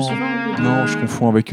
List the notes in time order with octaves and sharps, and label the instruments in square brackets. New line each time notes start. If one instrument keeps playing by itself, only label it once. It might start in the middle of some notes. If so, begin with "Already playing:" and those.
Already playing: [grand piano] C4
[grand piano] C#3 [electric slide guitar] A#3
[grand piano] C4
[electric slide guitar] G3
[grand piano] D#3 [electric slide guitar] G#3
[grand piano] A#3
C#3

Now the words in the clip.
films suivants. les deux- Non, je confonds avec.